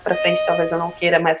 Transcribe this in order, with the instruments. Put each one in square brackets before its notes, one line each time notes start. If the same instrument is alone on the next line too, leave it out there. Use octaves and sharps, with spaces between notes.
[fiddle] D#5